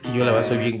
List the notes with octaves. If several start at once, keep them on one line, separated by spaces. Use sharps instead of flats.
B2
G#2
A2